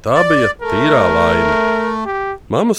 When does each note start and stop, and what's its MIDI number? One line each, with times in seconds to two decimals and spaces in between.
0.15 0.51 74
0.62 2.04 57
0.62 1.94 70
2.06 2.32 67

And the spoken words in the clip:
tā bija tīrā laime. Mama